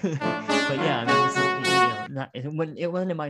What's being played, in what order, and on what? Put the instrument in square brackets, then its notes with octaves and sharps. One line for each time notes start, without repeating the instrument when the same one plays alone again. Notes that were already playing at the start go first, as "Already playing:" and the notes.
[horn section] A2 F3 A3 D4
A2 G#3 C#4 D4
D3 F#3 A3 F4
C#3 G#3 C#4 F#4
C#3 F#3 A3 F#4
F#2 F3 A3 F#4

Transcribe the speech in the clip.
But yeah i mean this is you know not it wasn't, it wasn't in my